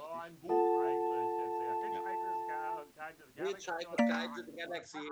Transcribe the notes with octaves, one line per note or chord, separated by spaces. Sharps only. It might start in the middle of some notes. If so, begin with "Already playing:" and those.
F4 A4 F#5 A5
A#3 D5 B6